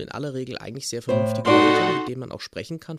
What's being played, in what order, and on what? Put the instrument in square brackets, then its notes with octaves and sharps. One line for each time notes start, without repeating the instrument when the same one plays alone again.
[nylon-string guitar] A2 C5
[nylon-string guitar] A2 D5 [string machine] D#4 A4 F#5 [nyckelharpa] F#4 C6